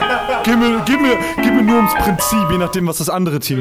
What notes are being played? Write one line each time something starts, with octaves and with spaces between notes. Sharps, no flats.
G#4 G5
E4
A3 C#4 F4 E5 G5
D#4 A5 C6 D#6
A#4 F5 G#5 G6
C#5 D5 B5 C#6 D#6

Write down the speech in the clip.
gib, mir, gib, mir, gib mir nur ums Prinzip, je nachdem, was das andere Team